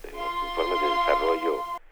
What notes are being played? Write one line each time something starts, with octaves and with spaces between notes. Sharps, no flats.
F4 C6